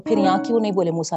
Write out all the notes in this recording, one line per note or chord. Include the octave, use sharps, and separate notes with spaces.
D#4
C#4
F#5